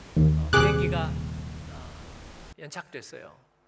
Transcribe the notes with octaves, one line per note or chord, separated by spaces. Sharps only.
D#2
D#1 C3 G#4 D6 F#6